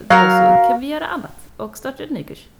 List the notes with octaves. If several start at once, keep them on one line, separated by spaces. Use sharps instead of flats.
F#3 F#4 A#4 F5